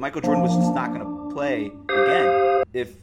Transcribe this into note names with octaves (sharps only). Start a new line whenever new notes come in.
F3 A#3 D4
D4
G4 C5 F5 D#6